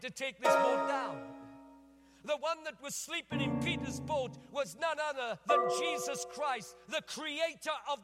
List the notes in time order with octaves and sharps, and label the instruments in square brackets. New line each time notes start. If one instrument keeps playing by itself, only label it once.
[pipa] C#4 A#4 D#5 E5
[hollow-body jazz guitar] E2 C#3 A#3 D4
[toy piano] F#4 B4 F5 D6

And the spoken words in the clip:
to take this boat down. The one that was sleeping in Peter's boat was none other than Jesus Christ, the creator of